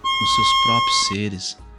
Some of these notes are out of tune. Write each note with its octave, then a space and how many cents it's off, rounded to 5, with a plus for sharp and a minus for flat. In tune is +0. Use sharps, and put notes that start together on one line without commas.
C6 +45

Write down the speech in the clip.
nos seus próprios seres,